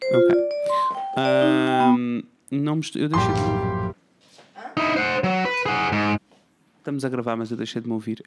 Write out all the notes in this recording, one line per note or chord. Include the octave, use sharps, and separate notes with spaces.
C5
F4
D5
D5
C6
G5
D5
D#4
G5
B3
A#1 F#2 A2 F3 G3 G4 C6
D#4 E4
C5 F#5
F#3
B4
G#4 F#5
G#2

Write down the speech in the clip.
Ok. Ahm, não me eu deixei de me ouvir. Estamos a gravar, mas eu deixei de me ouvir.